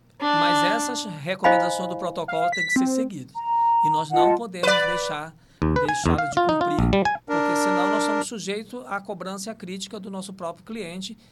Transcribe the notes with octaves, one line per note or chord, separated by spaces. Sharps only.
D4
E4 C5 D#5 F5 G#5 B5
F5
B6
C4
A#5
F4 D#5 F#5 A5
B4 D5
D#2
B4
G#5
E2
F5
F4
D#4
F4
A#1
G3
G#5
D4 A#4